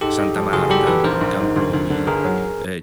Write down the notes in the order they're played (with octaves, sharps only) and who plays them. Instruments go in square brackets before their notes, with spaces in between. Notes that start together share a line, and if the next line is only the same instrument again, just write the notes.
[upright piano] G#2 [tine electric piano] G4 A4
[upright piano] D#4
F3
[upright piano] F#1 [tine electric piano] F#4 G#4
[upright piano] G3 [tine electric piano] G4 A4
[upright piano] E2 [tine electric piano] A4 B4
[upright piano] A#1 [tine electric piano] A#4 C5
[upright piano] A#1
G#2
D2
D2
D3
[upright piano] G1 [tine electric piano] G#4 A#4
[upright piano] F#3